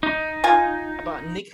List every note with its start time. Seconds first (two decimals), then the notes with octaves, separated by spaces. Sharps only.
0.03 D#4
0.44 F4 G#5